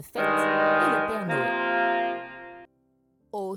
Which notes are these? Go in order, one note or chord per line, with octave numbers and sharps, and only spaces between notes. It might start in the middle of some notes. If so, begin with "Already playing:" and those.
G2 D#3 G#3
C3 F3 A#3 F4